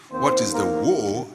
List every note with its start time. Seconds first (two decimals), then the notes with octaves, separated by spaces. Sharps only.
0.10 D#2 D#3 A#3 C4 C5
0.52 A#3 A#4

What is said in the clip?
What is the war